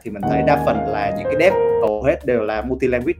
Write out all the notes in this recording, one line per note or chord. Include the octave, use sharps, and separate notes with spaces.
D#2 D#3 G#3 C#4 F#5
G#5
F5
D#5
C5
A#4